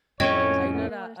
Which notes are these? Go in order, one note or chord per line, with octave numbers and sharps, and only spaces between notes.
F2 A2 C#4 C#5 D#5 G5 G#6